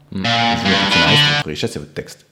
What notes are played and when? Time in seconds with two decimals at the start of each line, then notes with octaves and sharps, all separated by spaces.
0.25 A#2
0.65 G2
0.91 D4 B4
1.06 D3